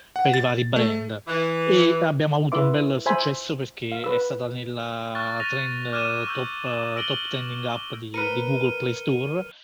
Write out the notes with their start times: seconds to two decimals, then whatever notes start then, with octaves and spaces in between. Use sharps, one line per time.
0.16 F#5
0.34 A6
0.76 A3
1.28 E3
2.52 E4 B4 E5 C6 D6
3.06 C5 E5 G#5 B5
3.92 F5
4.04 B4 E6
5.15 C#6 F6 F#6 A6
5.40 F#6 A6 A#6 D#7 F7
5.92 D6 F6 F#6 G#6 D#7 E7
6.26 C#6 E6 G6
6.66 E7
6.96 E6 A#6 D7 F#7 G7
8.14 A#4 B4 F6 C#7 D#7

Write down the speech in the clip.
per i vari brand. E abbiamo avuto un bel successo perché è stata nella trend top, uh, top trending app di, di, Google Play Store.